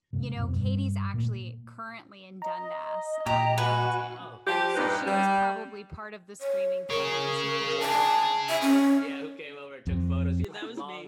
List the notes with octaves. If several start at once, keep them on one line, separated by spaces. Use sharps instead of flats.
G#2 C3
F2 B2 C4
G2
A#2 A3 A#3
D#5 A#5
A#2 G4 A#5
F#4 B4 G#5
F3 G4
G2 A#2 F3 D#4 B4
G3
C#5
G#4 A#4 C#5
A5
E5
C#4
F2